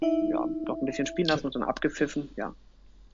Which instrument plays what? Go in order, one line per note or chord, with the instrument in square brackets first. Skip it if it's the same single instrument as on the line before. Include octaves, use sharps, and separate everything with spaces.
[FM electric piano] D#4 E4 E5